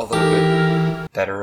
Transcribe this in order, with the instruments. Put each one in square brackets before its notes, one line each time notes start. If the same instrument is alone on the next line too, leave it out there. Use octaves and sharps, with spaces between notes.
[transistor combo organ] E3 [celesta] D#4 A4 D6 [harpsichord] G4 [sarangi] A#4